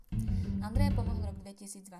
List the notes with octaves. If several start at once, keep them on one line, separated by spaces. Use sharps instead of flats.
A2
F#2
G2
G2
F#2
E2